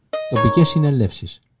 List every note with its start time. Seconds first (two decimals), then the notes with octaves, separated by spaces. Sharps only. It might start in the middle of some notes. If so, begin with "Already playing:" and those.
0.13 D#5
0.35 C#3 A#3 D#4 C#5